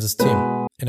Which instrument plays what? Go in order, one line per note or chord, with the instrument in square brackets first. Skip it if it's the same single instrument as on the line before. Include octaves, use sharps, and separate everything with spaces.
[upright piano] B2 G#3 B4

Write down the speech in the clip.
System, in